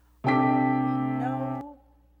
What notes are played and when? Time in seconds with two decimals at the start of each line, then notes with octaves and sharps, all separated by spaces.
0.24 C3 D4 A4 G5 D6 B6